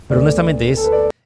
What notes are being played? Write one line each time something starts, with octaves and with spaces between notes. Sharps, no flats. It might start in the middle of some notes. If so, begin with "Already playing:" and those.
D2 D3 B3 D5
A4
B4
D5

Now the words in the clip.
Pero honestamente es,